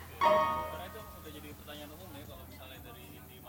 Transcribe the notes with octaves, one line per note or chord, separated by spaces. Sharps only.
D#5 A#5 C#6